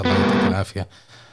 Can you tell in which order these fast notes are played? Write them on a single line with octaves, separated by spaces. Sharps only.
B3 G3 A#3